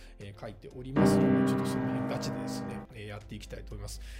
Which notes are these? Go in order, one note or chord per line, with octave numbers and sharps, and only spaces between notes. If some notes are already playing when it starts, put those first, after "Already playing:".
G#1 G2 C3